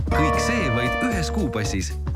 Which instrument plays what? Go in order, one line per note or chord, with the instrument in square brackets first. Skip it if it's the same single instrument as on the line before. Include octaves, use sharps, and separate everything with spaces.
[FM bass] D2 [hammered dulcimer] A#3 [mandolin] B4 D#5 C#6 [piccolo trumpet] D5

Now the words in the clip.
kõik see vaid ühes kuupassis.